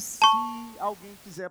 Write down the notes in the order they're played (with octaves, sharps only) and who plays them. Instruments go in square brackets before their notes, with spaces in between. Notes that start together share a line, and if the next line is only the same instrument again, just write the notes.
[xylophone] A5 C#6